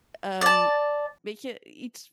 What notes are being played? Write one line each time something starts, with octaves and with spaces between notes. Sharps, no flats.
D5 A5